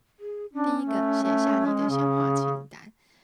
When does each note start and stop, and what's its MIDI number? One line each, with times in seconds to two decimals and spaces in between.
0.20 0.46 68
0.53 2.39 61
0.53 0.76 62
0.86 1.22 57
1.23 1.66 57
1.66 1.89 56
1.90 2.61 49